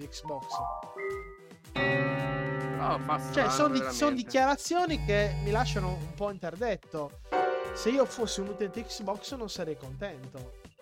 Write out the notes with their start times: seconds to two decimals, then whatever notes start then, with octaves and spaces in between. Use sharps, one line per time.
0.25 A#5
0.51 F5 G5 G#5 B5 C6 D6
0.66 D#5 A#5
0.96 G4 D#6 B6 C7
1.76 D2 C3 C#4
4.88 A1 D3
7.32 F#4 G4 A#4 C5 D5 F#5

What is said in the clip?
di Xbox. Però fa Cioè, strano, sono, di- sono dichiarazioni che mi lasciano un po' interdetto. Se io fossi un utente Xbox non sarei contento.